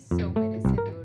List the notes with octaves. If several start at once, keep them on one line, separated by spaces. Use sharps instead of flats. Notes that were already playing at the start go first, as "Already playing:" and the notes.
F2
A3
C2
A#4